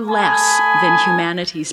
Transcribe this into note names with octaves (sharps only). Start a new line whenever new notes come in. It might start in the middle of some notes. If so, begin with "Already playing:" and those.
A3 G#5 A5 B5 D#6